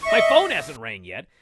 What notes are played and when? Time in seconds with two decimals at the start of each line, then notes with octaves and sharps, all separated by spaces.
0.03 C#6
0.06 E5
0.09 D#5